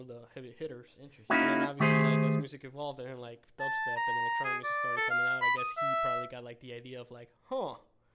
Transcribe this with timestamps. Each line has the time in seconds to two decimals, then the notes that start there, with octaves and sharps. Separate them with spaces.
1.30 A#3 C#4 D#4 E4 F#4
1.80 D#3 A3 G4 G#4 C5
3.60 A5
3.97 A#5
4.44 G#4
4.64 D5
4.97 A4
5.10 F5
5.42 B5
5.57 D#6
5.77 E5